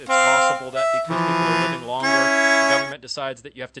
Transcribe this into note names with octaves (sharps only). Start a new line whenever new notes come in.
C4 F5
E5
E3 F3
C#4 E4